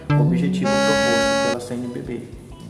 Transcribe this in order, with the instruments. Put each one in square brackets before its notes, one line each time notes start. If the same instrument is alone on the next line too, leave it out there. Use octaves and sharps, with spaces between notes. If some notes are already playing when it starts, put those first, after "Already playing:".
[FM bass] D3
F3
F#3
[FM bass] G#3 [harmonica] C#4
[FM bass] A3